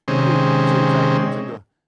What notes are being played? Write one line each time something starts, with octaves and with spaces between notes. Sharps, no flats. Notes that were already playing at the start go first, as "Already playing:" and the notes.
C3 D#3 G#3 C4 C#4